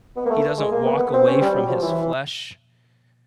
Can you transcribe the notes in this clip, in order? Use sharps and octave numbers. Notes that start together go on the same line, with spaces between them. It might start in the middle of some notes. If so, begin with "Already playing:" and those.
B3
A#3
A3
G#3
A#3
B3
B3
C4
C#4
G3
F#3
F3
E3